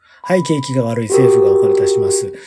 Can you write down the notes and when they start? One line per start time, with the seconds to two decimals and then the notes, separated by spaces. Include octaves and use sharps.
0.24 B5
1.10 F#4 G4 A#4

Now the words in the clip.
はい、景気が悪い政府がお金出します。